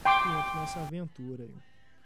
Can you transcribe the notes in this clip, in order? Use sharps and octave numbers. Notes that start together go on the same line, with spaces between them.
G5 C6 D6